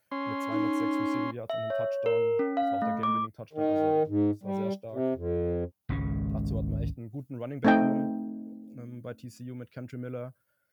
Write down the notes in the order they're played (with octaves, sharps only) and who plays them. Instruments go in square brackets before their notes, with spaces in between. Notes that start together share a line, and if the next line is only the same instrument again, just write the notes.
[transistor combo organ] C#4 C6
[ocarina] D#4
[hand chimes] E5
C#5
A#4
C#4
F5
A3
D6
[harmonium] D#3
G#2
G3
C3
F2
[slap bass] G#1 C#2 G#3 C#4
[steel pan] A3 C4 D#4 D#5 G5